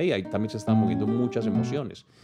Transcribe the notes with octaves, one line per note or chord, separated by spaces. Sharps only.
D#4
A2
C#4
G4
A3
B2